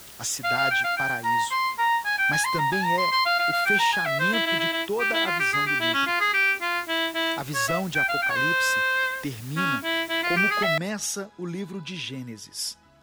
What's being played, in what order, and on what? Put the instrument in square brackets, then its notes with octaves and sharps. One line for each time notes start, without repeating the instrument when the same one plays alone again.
[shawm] F5
F5
G5
F5
G5
A#5
C6
A#5
G#5
G5
G#5
C6
A#5
G#5
A#5
C6
C6
F5
F5
F5
G5
A#5
G#5
E5
C5
E4
E4
E4
E4
G4
E4
F4
G4
G#4
G4
E4
C#4
F4
G#4
G4
F4
E4
E4
C#5
E5
G5
F5
G5
C#5
C5
C#4
E4
E4
F4
G4
G#4
E5